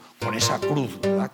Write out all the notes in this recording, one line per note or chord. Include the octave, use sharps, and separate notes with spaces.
A#2
A#2
G3
G3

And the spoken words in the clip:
con esa cruz, ¿verdad?